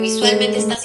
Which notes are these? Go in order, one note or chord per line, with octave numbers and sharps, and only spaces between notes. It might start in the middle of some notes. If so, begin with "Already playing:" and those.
Already playing: A3
G#3
A3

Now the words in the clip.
visualmente estás